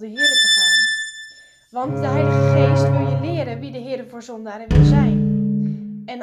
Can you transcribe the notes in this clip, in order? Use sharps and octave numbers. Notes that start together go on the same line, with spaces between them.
A6
G#2 C#3
D3 G#3